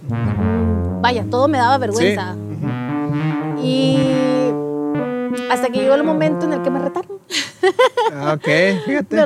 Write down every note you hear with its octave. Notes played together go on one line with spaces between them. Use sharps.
A#2
G#2
G#2
F#2
F2
F#2
G#2
D3
B2
D3
D3
D#3
D3
D#3
D3
D#3
D3
D#3
D3
D#3
D3
D4
B3
B3
G#3
A#3
F#3
D#3
F3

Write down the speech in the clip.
Mm, vaya, todo me daba Sí. vergüenza. Y hasta que llegó el momento en el que me retaron. Ah, Ok, Me fíjate.